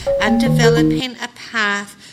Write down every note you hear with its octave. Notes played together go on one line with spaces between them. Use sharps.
C#5
A#3
D#3
A#4
D#4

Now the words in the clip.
and developing a path